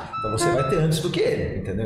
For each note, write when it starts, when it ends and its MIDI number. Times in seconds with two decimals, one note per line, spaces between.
0.13 0.35 88
0.40 0.54 65
0.58 0.78 88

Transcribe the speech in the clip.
Então você vai ter antes do que ele, entendeu?